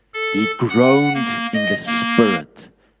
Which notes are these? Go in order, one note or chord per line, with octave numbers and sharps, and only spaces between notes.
A4
F#5
A#3
D#5
A#3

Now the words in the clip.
he groaned in the spirit